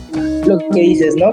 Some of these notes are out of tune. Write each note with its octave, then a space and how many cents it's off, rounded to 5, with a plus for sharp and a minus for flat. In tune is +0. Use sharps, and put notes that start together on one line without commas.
D#4 +5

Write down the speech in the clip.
lo que dices, ¿no?